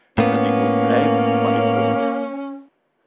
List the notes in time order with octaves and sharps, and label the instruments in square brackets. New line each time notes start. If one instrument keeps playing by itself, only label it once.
[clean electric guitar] A2 B3 [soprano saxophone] A#3 [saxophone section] C#4